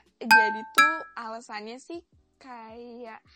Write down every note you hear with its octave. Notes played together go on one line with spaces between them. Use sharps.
A5 G6
E6 G#6 D7